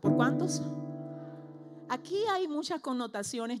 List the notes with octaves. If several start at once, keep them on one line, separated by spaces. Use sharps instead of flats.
D3 D#3 B3 E4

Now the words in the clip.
¿Por cuántos? Aquí hay muchas connotaciones.